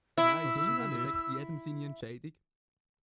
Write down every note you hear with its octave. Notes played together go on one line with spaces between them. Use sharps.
E4 E6